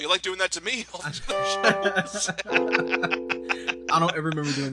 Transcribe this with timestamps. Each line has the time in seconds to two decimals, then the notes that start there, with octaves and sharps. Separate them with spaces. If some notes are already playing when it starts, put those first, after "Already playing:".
1.31 G3 D5
2.49 C4 F4 G#4 A4 B4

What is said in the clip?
You like doing that to me? All these other shows? I don't ever remember doing